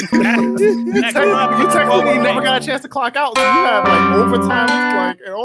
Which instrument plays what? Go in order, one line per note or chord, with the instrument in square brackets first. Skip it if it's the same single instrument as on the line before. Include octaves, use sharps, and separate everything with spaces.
[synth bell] A#3
[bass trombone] D2 [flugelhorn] D5
[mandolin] C4 F#5
[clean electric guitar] F#2 G3 D5
B3
[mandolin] D4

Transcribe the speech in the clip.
You, Heck, technically, you put the technically 401k. never got a chance to clock out, so you have like overtime, like and all